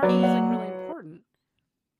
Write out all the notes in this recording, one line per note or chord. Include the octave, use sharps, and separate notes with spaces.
F#3 B4 D5
D5 F#5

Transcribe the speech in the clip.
parking is like really important.